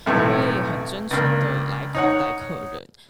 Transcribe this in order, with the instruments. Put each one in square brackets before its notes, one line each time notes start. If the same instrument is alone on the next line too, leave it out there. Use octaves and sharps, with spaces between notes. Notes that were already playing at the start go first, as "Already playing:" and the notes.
[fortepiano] B1 E2 A2 C3
C#2 G2 A#3
D#4 C#5 F#5